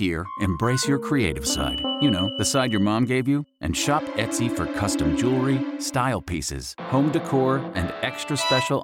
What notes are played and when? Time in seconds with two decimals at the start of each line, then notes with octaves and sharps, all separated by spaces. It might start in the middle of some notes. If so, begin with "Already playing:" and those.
0.25 C6 C#6
0.64 C6 F#6
0.83 A3 A#4
1.47 C4 D4 F#7
1.84 C4 C#5
3.72 C#4 D4 E4 C5
6.79 A2 E3 F3
7.77 G#4 D5 E5
8.07 D4
8.37 E5 B5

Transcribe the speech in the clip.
year, embrace your creative side. You know, the side your mom gave you, and shop Etsy for custom jewelry, style pieces, home decor, and extra special